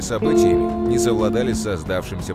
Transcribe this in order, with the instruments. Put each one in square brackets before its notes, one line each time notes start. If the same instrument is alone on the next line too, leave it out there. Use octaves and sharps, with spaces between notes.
[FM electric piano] A3 F4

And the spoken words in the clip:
событиями, не совладали с создавшимся